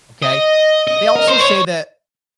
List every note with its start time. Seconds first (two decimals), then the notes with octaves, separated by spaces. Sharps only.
0.23 D#5
0.87 D#5
1.15 A#4
1.27 C5
1.40 C#5